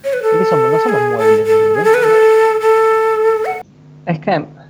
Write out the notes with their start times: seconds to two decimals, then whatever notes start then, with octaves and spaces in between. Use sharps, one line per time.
0.04 C#5
0.13 B4
0.23 A4
0.89 G#4
1.18 A4
1.47 A4
1.75 G#4
1.84 A4
1.94 B4
2.03 A4
2.61 A4
3.45 F#5